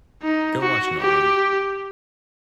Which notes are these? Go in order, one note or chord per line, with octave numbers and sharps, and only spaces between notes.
D#4
F#4
G4